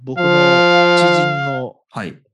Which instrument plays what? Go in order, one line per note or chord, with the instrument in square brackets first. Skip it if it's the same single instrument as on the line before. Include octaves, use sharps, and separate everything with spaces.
[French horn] F3 [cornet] F5